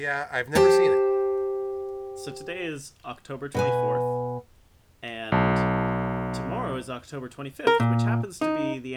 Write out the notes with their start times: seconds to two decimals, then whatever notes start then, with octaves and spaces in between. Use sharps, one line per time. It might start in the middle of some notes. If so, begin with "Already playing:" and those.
0.55 G4 C5 G5 A5
3.54 B2 B4 G#5
5.32 B1 A5
7.67 A#4
7.80 A#2
8.41 D#4